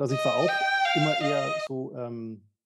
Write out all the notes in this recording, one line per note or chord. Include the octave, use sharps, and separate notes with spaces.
D#5
G5
F5
D#5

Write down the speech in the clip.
Also ich war auch immer eher so, ähm,